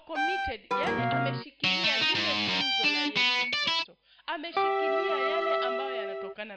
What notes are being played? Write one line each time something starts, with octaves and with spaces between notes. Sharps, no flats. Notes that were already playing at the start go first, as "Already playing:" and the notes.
G5
G3 B4
C2 G2 F3 F#3 A#3
B2 F5
C3
F#3
A3
D#4
G#2
F#2
G5
D4
B3
D5
E4
G4 E5 D6